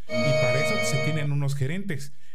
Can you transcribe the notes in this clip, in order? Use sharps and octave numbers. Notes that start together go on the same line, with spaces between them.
A2 A#3 D#5 C#7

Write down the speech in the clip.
y para eso se tienen unos gerentes.